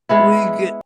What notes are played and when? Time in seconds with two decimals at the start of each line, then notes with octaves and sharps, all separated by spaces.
0.09 G#3 B3 E4